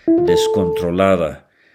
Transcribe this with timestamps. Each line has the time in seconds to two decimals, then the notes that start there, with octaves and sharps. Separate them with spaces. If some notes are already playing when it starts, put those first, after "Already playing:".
0.08 E4
0.18 F4
0.28 A4